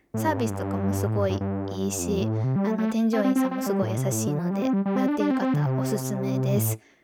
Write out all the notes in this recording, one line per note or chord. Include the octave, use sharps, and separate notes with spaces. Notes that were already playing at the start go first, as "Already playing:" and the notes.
A2
G2
A2
G2
A2
G2
G2
G2
F2
A2
C3
G3
A3
A3
C4
C4
C4
C4
G3
A2
C3
A2
D3
F3
G3
C4
G3
G3
C4
D4
D4
C4
C4
D3
C3
A2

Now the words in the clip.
サービスとかもすごいいいし、あの、添乗員さんもすごい優しいので、迷っている方おすすめです。